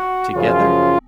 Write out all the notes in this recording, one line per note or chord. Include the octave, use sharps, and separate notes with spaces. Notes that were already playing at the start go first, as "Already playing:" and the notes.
Already playing: F#4
F#2 C#3 F3 F4